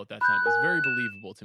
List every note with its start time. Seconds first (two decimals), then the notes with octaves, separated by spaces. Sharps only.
0.21 B5 F#6 G6
0.46 A#4 G#5
0.84 E7